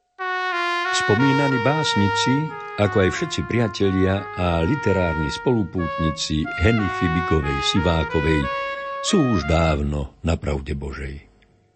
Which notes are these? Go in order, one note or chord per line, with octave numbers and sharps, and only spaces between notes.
F#4
F4
F#4
A#4
A#4
A#4
G#4
F#4
F4
F#4
G#4
A#4
C#5
F5
F#4
G#4
A#4
B4
C#5
C#5
D#5
F5